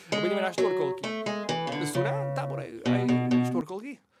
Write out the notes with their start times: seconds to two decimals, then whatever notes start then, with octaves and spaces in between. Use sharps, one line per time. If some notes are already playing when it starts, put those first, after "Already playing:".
0.12 G#3
0.58 F#3
1.04 A3
1.26 G#3
1.49 E3
1.67 C#3
1.72 D3
1.95 C#3
2.86 B2
3.09 B2
3.31 B2